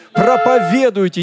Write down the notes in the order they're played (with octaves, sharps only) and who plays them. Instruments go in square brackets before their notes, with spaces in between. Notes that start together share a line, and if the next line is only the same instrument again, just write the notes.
[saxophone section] A4 F5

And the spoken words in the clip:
проповедуйте,